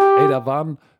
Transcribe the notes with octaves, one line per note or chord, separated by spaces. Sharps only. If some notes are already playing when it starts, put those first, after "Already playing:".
Already playing: G4